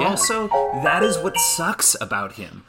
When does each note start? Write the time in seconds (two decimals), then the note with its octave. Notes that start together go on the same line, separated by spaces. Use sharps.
0.21 C#6 B6
0.51 G#4 C#5 F5 G5 G#5 A#5
0.69 G5 G#5
0.86 F5 D6 G6 G#6
1.00 A#4 C5 G7
1.34 A#5 D7 F7 F#7